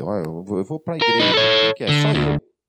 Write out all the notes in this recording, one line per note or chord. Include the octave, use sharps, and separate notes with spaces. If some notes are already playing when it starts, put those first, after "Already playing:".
A#4
D#4 B4
A4 C#5
D3
D2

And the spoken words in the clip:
Olha, eu vou, vou para a igreja. Quem quer? Só eu.